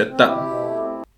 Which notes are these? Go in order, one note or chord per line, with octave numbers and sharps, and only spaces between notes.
C4
B2 E4 G4
B2
A3
C4